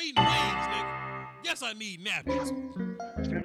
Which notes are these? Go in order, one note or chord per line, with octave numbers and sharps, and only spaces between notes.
C2 A5 F#7
D#2 C#4 D4 C5 B5
C4
F#3 A#3
F5
D#2 G#3 C4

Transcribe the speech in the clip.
eating wings, nigga. Yes, I need napkins. Bring